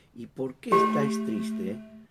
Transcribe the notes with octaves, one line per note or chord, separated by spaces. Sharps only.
A3 G4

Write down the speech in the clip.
¿Y por qué estáis triste?